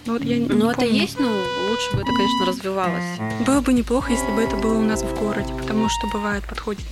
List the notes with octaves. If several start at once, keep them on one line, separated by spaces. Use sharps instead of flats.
A2 D3 C#4
B4
A#3 C4 B5
F3
A2
C3 C#4 B5
E4
A#5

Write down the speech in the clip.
Ну, вот я не ну, это помню. есть, но лучше бы это, конечно, развивалось. Было бы неплохо, если бы это было у нас в городе, потому что бывает, подходит